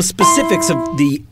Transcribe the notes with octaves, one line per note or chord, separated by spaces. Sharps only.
E4 C6